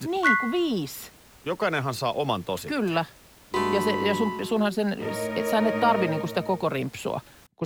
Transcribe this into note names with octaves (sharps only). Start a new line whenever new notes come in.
C#6 F#6 B6 C7
G2 G#3 A3 F#4 B5
A2 D#4 A#4 C#5 D#5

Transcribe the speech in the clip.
Niin, kuin viisi. jokainenhan saa oman tosi. Kyllä. Ja, se, ja sun, sunhan sen, sä et tarvi niinku sitä koko rimpsua, kun